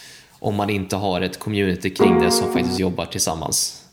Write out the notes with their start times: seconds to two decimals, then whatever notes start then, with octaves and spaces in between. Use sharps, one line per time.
1.99 G#3 A#3 F#4
2.55 B2